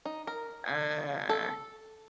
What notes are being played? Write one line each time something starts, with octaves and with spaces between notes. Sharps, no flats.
D#4
A#4
A4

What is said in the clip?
Uh,